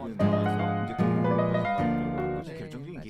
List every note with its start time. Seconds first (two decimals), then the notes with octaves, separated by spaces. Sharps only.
0.19 G#2 F3 G#3 D4 D#5
0.33 D#5
0.46 F#5
0.59 F5
0.98 A#2 F3 G#3
1.24 B4
1.31 D5
1.38 D#5
1.54 D#5
1.65 F5
1.78 D2 D3 F3 A#3 D4
2.18 F#4